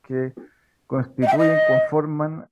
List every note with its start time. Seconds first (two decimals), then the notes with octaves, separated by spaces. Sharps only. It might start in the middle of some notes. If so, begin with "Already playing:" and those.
1.22 D#5
1.27 G5
1.33 E5
1.38 D#5